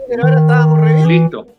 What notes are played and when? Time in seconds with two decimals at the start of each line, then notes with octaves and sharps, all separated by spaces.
0.23 D#3
1.05 E3